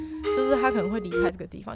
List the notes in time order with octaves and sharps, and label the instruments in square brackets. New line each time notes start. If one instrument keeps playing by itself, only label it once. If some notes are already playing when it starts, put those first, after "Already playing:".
Already playing: [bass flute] D#4
[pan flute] G#4
[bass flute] F4 [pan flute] A#4